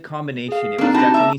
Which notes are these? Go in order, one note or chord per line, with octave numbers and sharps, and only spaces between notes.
G#4 F5
A#3 C4 D4 D#4
G3 D#4 F#4 A5
A#3 E5